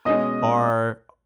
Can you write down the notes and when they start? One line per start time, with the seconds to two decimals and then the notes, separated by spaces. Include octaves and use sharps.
0.05 B2 G#3 C#4 D#5 D#6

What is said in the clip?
are